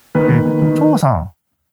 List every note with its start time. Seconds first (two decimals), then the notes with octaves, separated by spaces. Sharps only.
0.15 D#3 B4
0.31 D#3
0.45 D#3
0.62 D#3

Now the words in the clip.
えー、張さん、